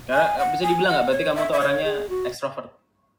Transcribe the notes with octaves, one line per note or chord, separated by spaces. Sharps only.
G#5
F#5
G#5
F#5
C#5
E5
E5
C#5
G#4
F#4